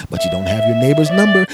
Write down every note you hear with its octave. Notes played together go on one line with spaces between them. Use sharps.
E5
E5
D5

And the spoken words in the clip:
But you don't have your neighbor's number.